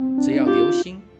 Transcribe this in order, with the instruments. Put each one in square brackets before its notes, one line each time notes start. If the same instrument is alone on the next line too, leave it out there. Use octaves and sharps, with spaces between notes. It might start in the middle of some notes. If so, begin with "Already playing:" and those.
Already playing: [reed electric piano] C4
D4
D#4
[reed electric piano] F4 [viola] G4